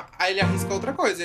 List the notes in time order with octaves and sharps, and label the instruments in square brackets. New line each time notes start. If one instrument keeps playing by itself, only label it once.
[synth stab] G2 F3 A#3